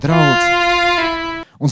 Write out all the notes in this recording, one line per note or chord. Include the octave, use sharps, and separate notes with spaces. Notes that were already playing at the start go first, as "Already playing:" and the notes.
F4
E4